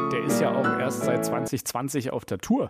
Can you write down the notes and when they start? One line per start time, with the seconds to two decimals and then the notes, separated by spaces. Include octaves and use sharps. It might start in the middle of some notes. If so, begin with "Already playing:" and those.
Already playing: C#3 F3 A3 C#6 D#6
0.28 A#2 G3 A#3
0.64 A2 F#3 B3 E6 F#6
1.01 E3 A3 C#4 E4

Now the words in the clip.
der ist ja auch erst seit 2020 auf der Tour.